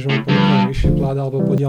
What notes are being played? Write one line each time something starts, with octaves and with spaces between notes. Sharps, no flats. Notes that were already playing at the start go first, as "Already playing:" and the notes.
A2
D2 G2 D3 F3
D2 D3 F3
C3 E3 G3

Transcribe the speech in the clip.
že mu ponúkneš vyšší plát alebo podiel